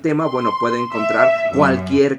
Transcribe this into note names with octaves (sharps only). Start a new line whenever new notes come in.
C6
E5
F#2